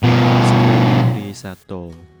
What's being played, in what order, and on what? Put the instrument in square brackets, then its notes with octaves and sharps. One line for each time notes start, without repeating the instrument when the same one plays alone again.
[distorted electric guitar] B2 F3